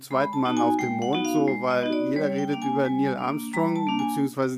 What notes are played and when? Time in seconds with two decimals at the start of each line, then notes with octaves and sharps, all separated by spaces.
0.11 G#3 B5
0.33 A5
0.45 B3 D#4 F#4
0.57 G#5
0.79 G#3 G5
1.02 F#5
1.13 B3 D#4 F#4
1.25 F5
1.48 G#3
1.71 D#5
1.82 B3 D#4 F#4
1.93 D5
2.16 G3 C#5
2.38 G5
2.50 A#3 D4
2.62 G#5
2.85 G3 G#5
3.18 A#3 D4
3.53 G3 A#5
3.76 A5
3.87 A#3 D4
3.99 G#5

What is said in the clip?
zweiten Mann auf dem Mond, so weil jeder redet über Neil Armstrong beziehungsweise